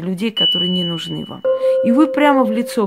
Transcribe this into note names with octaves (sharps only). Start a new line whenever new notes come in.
F#7
C5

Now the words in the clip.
людей, которые не нужны вам. И вы прямо в лицо